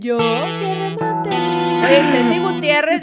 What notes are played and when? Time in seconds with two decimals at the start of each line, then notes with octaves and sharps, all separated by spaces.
0.19 E3 A4 B4
1.01 E3 F#3 A5
1.31 B3 F4 A5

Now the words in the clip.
Yo. Que remate todo. Oye, Ceci Gutiérrez,